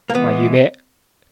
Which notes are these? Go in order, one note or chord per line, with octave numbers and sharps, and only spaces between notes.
A#3
E3 G#3 B3